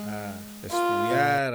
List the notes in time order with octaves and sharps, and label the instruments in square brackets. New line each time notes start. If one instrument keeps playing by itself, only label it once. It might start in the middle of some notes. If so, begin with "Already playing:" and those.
Already playing: [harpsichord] G#3
[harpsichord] A#3 [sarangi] F4
[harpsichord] A#2